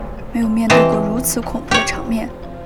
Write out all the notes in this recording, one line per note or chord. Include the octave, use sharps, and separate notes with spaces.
E3 C4 G4 D#5 A5
G4 C#5